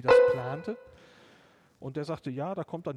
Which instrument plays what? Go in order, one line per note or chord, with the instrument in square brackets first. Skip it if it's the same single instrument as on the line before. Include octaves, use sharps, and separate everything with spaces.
[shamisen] B4 C5